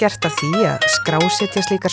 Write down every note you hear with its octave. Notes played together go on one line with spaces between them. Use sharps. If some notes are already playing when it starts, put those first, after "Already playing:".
G#4
C#6
E5
D#5
F6
G#4
G#4
C#5
G#5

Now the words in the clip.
gert af því að skrásetja slíkar